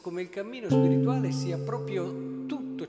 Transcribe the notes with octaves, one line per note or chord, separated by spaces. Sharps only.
C#3 C4 A4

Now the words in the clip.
come il cammino spirituale sia proprio tutto